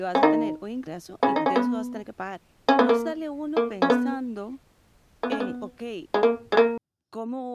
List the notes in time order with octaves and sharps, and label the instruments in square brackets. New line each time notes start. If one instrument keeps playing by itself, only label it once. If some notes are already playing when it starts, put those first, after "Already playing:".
[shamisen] C#4
D#3 D#4
C#3 C#4
D#4
C#4
B3
C#4
B3
A#3
A#3
C#4
B3
B3
C#4
B3
G#3
A#3
G#3
A#3